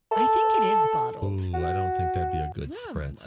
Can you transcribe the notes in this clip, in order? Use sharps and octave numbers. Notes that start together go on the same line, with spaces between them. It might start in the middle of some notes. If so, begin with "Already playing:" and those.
A4
F#4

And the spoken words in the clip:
I think it is bottled. Ooh, I don't think that'd be a good Yeah, spritz.